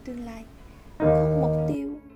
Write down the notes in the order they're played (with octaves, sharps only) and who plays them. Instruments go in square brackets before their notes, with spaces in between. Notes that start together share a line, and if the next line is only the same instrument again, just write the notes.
[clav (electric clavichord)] D#2 A#3 D#4